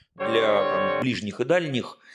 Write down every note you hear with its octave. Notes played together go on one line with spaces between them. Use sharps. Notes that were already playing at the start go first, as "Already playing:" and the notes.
D3 G3 C4 C#5